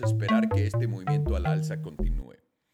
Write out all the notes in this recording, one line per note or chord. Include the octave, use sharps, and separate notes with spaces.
A2
A3
G2
A#2
D3
C#2
D#3
E1